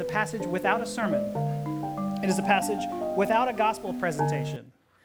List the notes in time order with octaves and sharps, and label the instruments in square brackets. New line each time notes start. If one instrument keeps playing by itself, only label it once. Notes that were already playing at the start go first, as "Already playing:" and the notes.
Already playing: [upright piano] B4
[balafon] D#3
[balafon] D4 [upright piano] C5
[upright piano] B4
[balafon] G#3
G#3
[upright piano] D5
[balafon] D3 [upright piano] F5
[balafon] D#4
[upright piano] G5
[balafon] G3
[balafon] G3 [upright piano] G#5
[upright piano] G5
F5
[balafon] D4
[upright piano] F5
[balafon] F4
[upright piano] D#5
[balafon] B3 [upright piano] D#5
[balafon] G4
B3
[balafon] D3 [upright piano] G#5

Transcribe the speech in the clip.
a passage without a sermon. It is a passage without a gospel presentation.